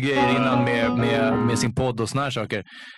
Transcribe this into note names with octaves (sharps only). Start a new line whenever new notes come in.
C#4
B3
C#4
B3
C#3
B2
G#2